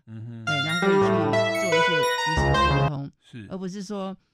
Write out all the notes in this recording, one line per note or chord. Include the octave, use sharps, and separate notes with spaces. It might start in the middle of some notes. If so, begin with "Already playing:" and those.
F5
A#6
G3
A2
E5
C#7
B4
A#6
A#5
C#2
C5
C#3